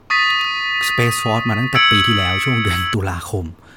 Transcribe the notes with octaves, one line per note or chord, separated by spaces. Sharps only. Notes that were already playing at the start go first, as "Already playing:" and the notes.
C#6 D#6 A6 B6 D#7
E6 G#6 C#7 D7 F#7